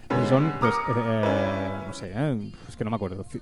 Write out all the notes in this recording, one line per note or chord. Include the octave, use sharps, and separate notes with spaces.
D3 G3 G#3 B3 C#4
A#5 D6 D#6 F6 A#6 C#7
C#4 E4 B4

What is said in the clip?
no sé si son, pues, eh, no sé, eh, es que no me acuerdo,